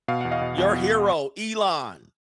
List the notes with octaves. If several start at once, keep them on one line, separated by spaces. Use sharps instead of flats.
B2 F5
E2 F#5
D#5 F5
B2
E2
B2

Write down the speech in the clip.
Your hero, Elon,